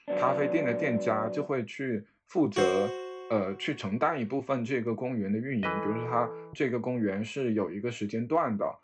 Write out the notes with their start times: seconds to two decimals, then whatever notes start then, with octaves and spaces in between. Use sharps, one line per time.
0.08 F#3 B3 D4
2.56 F#4 C5
5.63 E3 A4 B4 D#5